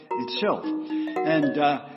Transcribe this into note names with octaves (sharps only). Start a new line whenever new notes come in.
F#4 A#4 A#5
B4
D#4
D#4
E5
F#4 A#4 F#5
C#5 D#5